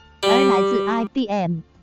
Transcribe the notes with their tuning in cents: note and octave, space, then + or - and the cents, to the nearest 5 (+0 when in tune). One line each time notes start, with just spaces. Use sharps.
G3 +5